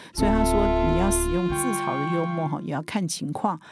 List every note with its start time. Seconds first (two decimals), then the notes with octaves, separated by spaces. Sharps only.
0.18 D1 C4 F4 A4 E5
1.50 D3 G3 G5 C#6